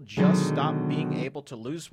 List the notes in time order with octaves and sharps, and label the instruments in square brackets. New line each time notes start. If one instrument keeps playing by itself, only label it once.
[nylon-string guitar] B2 D3 D#3 F#3 G#3